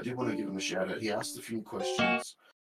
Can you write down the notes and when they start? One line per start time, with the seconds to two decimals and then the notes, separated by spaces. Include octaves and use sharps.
0.21 D4
1.79 F#4 C5 G5
1.99 A#3 F#4 D#5 G#5